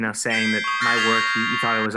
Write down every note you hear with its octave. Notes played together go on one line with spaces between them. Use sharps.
G6 G#6 B6 C7 D7 G7
C#6 D#6
C#6 F6 G6 A6 A#6 C7
D#6 G#6 B6 F7 G7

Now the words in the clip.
know, saying that my work, you, you thought it was